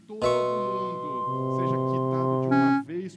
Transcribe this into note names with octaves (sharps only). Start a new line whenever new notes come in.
B2 E5 C6 C#6
C3
C#4